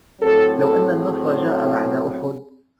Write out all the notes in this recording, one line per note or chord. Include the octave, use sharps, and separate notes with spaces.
A2 F#3 C4 A4
A4
G#4
C5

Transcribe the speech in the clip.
لو أن النصر جاء بعد أحد